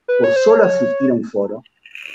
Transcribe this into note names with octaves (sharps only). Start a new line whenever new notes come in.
B4
C#5
C5
C#5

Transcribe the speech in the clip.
por solo asistir a un foro,